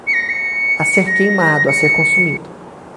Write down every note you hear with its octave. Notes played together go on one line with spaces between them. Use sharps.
C#7
A#6
C#7
A#6
C#7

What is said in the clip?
a ser queimado, a ser consumido.